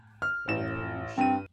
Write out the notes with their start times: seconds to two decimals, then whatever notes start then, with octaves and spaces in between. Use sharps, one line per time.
0.22 F6
0.48 A1 E7
1.18 G2 C4 D#7